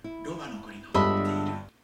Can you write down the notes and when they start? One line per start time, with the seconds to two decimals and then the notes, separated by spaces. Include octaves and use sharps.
0.04 E4
0.94 G1 G2 D3 G#3 D4 D#5 E5 B5